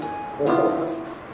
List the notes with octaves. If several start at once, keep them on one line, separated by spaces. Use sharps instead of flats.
G#5
B3 E4 F4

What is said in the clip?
不后悔，